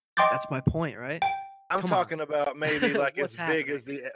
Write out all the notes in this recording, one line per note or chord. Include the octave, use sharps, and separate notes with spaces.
D#5 G5 C6 D6 G6 A6
G5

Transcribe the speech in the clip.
That's my point, right? I'm Come on. talking about maybe like as big as the.